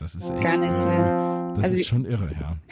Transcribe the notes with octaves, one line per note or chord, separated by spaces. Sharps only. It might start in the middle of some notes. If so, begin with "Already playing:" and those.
F3 C4